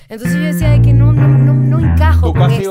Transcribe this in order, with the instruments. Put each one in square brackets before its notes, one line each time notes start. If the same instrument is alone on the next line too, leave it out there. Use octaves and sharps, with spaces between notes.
[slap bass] F3
A#1
C3 A#3 C4
E2
C3 D#3 F#3